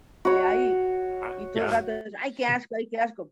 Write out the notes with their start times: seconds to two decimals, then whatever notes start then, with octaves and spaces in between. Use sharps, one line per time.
0.25 F#4 C#5